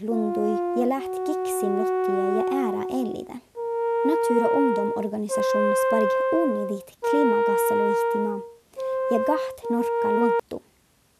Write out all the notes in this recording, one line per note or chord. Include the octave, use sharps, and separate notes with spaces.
F4
F#4
A#4
C5
A#4
C5
A#4